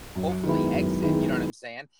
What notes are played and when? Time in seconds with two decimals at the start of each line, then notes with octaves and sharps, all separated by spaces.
0.16 F#2
0.44 D#3 G#3 B3 E4
0.73 F#2
1.02 D#3 G#3 B3 E4